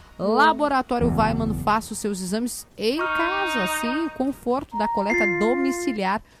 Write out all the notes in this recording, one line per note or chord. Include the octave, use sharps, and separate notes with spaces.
A3
F#1 E2
D#4 C#6 F6
A#5
F4 A6 C7